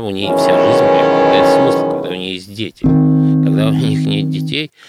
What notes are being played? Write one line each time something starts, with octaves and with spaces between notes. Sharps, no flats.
F#2 B2 D#3 E3 G#3 C#4
D#3 C4